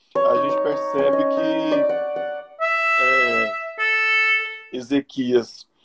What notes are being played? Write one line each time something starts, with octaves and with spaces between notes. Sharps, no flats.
C#5
D#4
C#5
A#5
C#4
D#5
D#4
D5
F#5
F#5
E5
A4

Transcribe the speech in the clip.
a gente percebe que é, Ezequias